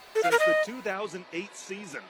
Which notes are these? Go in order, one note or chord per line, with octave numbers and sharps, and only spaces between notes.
A4
F5
A#4
D#5